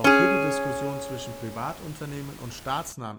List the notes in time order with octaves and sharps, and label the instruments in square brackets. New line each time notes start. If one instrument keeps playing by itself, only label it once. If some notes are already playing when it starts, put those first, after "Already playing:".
[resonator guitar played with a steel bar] C#4 G#4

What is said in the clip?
auch hier die Diskussion zwischen Privatunternehmen und staatsnahen